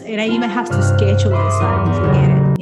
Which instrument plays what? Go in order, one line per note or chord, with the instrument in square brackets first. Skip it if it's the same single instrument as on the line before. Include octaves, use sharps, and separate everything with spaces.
[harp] B3 F4 A5
G2 C3 F6 F#6
E5 B5 C6 D6 D#6
E2 A#4 D#7
E2
A1 C#3 F#3 A#6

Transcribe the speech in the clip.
And I even have to schedule it so I don't forget it.